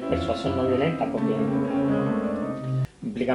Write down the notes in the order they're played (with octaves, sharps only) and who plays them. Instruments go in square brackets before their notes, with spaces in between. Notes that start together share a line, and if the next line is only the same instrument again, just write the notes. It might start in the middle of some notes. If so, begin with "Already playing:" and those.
Already playing: [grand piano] C4 C#4 E4
[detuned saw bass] E2 [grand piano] F4
[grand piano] F4
[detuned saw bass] F#2 [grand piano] E4
[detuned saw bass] G2 [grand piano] D#4
[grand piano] C4
[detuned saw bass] C#3 [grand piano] A#3
[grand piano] A3
A#3
C4
B3
C#4
C4
G#3
A#3
A3
D4
[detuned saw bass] C3 [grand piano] D#4